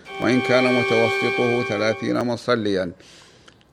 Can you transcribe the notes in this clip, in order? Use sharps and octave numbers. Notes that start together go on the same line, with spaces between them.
G4 G5 C#6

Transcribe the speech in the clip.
وإن كان متوسطه ثلاثين مصليا.